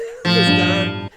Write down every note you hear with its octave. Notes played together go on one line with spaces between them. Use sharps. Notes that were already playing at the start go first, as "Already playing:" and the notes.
A2 F3
G2